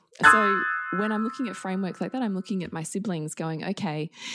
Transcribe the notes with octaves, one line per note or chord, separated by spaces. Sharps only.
C6 D#6 E6 F#6 G#6 A6